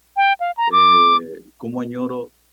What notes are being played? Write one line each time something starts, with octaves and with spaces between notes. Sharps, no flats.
G5
F5
A#5
D6